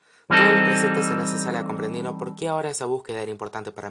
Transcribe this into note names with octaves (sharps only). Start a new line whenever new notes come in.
E3 G3 C4 D#4 A4